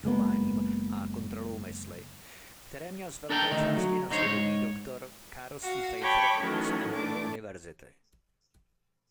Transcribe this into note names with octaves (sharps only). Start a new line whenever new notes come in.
F#1 G#3 A#3 B3
D4 A4 A#4 F#5 G5
D2 D#3 A3 D#4
F#3
D3 D#4 C5 C#5
G#2 C#5
F#4 F5
C#5 G5 A5 B5 D6
D#3 E3 F#3 A3 C#4
E3 A3 D4 D6